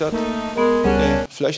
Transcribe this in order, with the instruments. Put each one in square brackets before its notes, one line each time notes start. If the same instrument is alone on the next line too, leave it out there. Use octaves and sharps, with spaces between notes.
[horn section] A3 D#4 [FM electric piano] A#3
[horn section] G#3 [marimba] B3 A#4
[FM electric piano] C#2 G3 [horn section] C#4 D4 [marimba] G#4 F#5